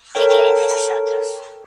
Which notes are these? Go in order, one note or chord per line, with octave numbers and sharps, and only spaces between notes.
A4 A#4 C#5 G5